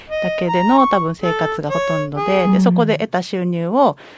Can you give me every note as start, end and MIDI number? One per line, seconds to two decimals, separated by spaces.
0.10 0.42 75
0.48 0.75 82
0.78 1.06 85
1.22 1.54 69
1.70 2.03 73
2.17 2.59 68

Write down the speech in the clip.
だけでの多分生活がほとんどで、で、そこで得た収入を